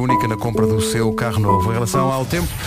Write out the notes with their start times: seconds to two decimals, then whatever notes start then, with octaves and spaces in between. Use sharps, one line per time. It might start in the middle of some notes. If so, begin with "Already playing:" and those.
0.09 G#2 B5
0.55 A3
1.02 A3
1.48 F#3 B5
1.93 F#3 C#6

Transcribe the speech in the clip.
única na compra do seu carro novo. Em relação ao tempo,